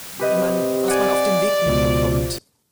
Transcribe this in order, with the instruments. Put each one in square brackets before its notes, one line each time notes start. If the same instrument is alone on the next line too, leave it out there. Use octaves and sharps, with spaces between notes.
[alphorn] C3 [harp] G4 B4 D#5
[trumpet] D5 [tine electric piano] F#5 G#5
[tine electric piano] C#2 B2 [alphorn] F3